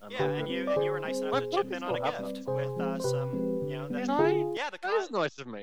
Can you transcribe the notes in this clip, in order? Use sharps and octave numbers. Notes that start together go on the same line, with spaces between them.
D3 G4 B4
G3 C4
D5
D3 G#4 C5
G3 C4
B2
G3 C4
B2 B4 D5
G3 C4
C3 G#4 C5
F3 G#3 C4
C5
C3 G4 B4
F3 G#3 C4
D3
G3 B3
D3 F4 G#4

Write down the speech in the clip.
And yeah, I and you and you were nice I enough to chip in on a that gift with uh, some, you know, the, Did I? yeah, the That is con, nice of me.